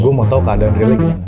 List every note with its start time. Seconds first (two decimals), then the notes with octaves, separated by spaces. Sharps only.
0.22 G#2
0.35 F2
0.53 D1
0.66 F2
0.82 A3
0.99 E3